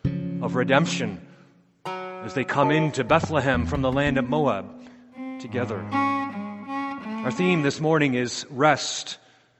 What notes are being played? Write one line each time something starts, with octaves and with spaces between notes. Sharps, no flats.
C#3 F3 F#3
F#3 A#5
F#4 A#4 D#5 A5
F#2
E2
C#3
C#4
B3
C4
G#2
C#4
G#3
C#4
A3
C#4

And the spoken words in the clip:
of redemption as they come into Bethlehem from the land of Moab together. Our theme this morning is rest